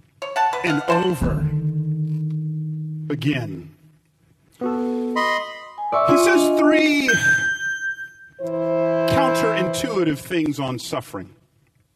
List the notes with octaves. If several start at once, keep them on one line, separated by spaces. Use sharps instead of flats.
C#5
F#5 A5
B4
F5 F#5
D4 C5
D3 D#3
B3 F#4 A4
D#5 B5 C6
G#5
D5 E5 C6 C#6
F4 G#5 D#7
D4 D#5
G6
E3 E4 C5